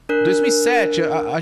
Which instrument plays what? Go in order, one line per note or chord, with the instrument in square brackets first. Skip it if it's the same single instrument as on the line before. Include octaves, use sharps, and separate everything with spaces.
[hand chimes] D4 A#4 F#6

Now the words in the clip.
2007, a, a